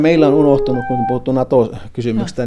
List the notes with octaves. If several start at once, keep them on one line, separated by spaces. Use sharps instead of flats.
F4
G4
G#4
G5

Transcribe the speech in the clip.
meillä on unohtunut, kun puhuttu NATO-kysymyksestä,